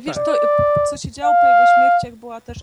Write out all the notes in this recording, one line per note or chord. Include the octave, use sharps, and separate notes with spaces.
D5
F5